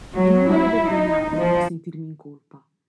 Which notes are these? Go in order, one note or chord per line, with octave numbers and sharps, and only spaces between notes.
F#3
E4
D#4
F3